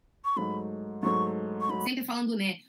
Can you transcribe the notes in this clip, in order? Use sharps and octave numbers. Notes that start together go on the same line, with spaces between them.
C#6
G#2 F#3 A3 B5
G#2 F#3 A3 C#6
C#6
F#3 A3 B5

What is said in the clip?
Sempre falando né.